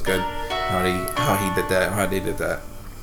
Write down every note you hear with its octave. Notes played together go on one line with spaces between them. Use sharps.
D4 A#4
F#4 E5
D4 C#6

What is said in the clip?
good. How he how he did that. How they did that.